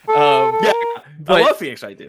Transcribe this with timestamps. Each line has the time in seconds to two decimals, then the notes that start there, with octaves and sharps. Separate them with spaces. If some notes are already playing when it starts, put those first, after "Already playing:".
0.09 A4
0.52 A4
0.73 A#4